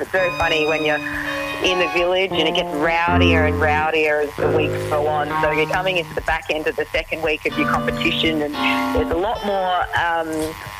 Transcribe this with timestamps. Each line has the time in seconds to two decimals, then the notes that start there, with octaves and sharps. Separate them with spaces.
0.17 D3 D#6
1.23 C#5 D#5
1.60 F#4 G#5
2.31 F3
3.08 F2
4.38 G#1
5.30 D#3
7.48 A#2 D3 B3 D5
8.53 C4 D4 F4 F#4 G#4 A#4
9.35 A4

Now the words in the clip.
It's very funny when you're in the village and it gets rowdier and rowdier as the weeks go on. So you're coming into the back end of the second week of your competition and there's a lot more um,